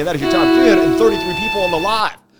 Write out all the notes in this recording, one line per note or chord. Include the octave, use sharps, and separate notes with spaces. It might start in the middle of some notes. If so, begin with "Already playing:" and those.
E4 F#4
A5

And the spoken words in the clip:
and that is your time. 333 people on the live,